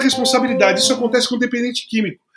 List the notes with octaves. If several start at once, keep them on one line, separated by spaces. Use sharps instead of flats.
C4 G5
C4
A3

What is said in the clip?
responsabilidade. Isso acontece com o dependente químico.